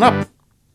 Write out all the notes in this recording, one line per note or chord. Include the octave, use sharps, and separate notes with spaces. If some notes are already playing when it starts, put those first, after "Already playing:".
G2 D3 G3 B4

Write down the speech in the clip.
nafn.